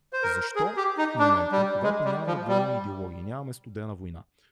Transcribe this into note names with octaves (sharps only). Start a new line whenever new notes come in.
C5
A#4
G#4
G4
D#4
D4
G3
G#3
G3
F3
G3